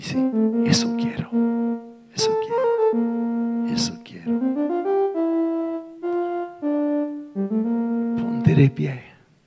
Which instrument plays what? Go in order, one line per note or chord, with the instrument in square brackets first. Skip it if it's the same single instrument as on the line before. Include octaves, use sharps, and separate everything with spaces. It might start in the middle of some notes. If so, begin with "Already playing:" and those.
[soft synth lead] C4
A3
A#3
A#3
A4
A#4
C5
A#4
A4
A#3
A#3
C4
D4
F4
G4
E4
F4
D4
G3
A3
A#3